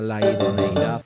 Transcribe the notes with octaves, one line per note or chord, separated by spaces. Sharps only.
G3
G2
G2
D3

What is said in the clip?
la idoneidad